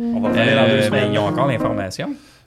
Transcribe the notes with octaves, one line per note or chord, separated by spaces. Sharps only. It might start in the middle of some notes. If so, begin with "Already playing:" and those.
Already playing: A#3
F3 C4 D#4
A#2
G#3 D#4
D#3 F3
C4 D#4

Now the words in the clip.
On va revenir dans deux euh, semaines. ils ont encore l'information.